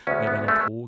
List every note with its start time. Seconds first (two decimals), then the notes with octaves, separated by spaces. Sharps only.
0.07 D2 C#3 G#3 C#4
0.27 B3
0.48 C#3 G#3 A3